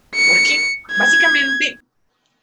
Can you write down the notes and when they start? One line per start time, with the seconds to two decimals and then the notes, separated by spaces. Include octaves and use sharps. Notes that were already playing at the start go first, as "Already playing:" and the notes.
0.16 C#7
0.93 G#6